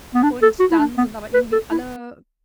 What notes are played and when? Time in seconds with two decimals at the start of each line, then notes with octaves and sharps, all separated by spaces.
0.14 B3
0.23 D4
0.42 A4
0.60 F#4
0.71 E4
0.79 D4
0.97 B3
1.34 B4
1.52 A4
1.71 E4